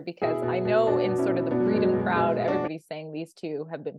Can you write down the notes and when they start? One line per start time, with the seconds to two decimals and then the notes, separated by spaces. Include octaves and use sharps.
0.22 B2 E4 G#4
0.43 B2
0.65 B2
0.87 B2 D4 F#4
1.08 B2
1.18 C#4 E4
1.29 B2
1.39 E4
1.50 B2 B3 D4
1.60 F#3
1.67 G#3
1.72 B2
1.77 G#3
1.83 F#3
1.94 B2
1.99 G#3
2.15 B2 G#3
2.38 B2
2.48 D4 F#4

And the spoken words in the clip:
because I know in sort of the freedom crowd, everybody's saying these two have been